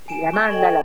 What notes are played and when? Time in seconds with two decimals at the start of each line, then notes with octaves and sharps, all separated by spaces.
0.08 G#5 D7 E7
0.33 C#6 G#6
0.51 A4 D#5 G5 F#7